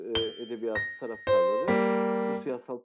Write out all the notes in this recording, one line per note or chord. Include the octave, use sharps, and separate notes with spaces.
G7
A#6
C5
G3 A#3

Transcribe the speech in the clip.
e, edebiyatı taraftarları bu siyasal